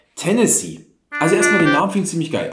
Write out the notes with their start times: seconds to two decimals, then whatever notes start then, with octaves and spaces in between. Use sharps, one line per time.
1.12 D4
1.25 F4
1.41 D4
1.65 G4 C5